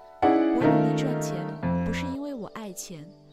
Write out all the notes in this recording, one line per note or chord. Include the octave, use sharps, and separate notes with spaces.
C#4 D#4 E4 G#4 D5 F#5
D#3 A3 C#4 D#4 F4 A#4
F2